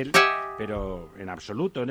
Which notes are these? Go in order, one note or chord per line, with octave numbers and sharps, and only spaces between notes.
G4 D#5 E5 F#5 G#5